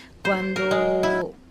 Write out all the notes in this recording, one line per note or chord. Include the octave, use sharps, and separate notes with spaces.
C5
A#4
G#3
E4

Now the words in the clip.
cuando